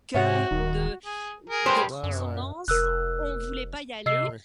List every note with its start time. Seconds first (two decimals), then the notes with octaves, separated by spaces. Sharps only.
0.14 G#2 C3 F#4 C#5 E5 F#5
0.51 D#1 D#3
1.05 G#4
1.50 G#4 A#4
1.66 G4 B4 C5
2.04 F#2
2.68 F1 A#4 E6 F#6
4.06 C3 D#5 E6 C7